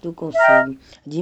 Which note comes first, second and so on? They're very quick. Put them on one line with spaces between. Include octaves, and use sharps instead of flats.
E5 F6 A#5 G5 D#5